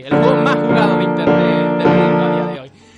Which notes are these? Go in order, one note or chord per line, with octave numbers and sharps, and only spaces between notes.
D3 F3 A#3 D4
D3 F3 A#3 D4
D3 F3 A#3 D4
D3 F3 A#3 D4